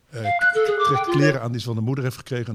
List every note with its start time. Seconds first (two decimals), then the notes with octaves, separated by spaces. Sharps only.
0.24 F5
0.40 F#6
0.55 A4
0.67 G#4
0.79 D6
0.94 G5
1.07 F4
1.21 C#5